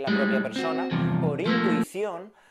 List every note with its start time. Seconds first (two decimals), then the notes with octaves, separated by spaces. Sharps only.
0.07 A2 G3 G#3
0.56 C4 F#4
0.91 E2 G2 C3 F3
1.46 F3 A3 A#3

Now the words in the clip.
la propia persona, por intuición